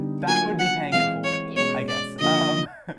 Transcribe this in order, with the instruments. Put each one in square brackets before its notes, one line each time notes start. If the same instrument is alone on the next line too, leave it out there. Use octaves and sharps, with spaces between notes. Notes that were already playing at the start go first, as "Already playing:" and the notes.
Already playing: [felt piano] D3 G3 B3 D#4
[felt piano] F#3 A#3 D4 F4 [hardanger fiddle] G#5
[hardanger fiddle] F#5
[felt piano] E3 G#3 C4 [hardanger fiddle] F5
[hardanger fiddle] C#5
[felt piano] B2 G#3 C#4 [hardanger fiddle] C#5
[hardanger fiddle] D5
[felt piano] D3 F3 A#3 D4 F4 [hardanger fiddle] D#5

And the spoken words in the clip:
That would be paying it forward. Yes. I guess. Um,